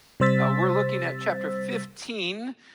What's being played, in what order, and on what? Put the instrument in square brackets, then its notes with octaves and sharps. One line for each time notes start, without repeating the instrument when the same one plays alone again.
[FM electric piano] C3 G3 C5 E6 A6 B6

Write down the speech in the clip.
Uh, we're looking at chapter 15,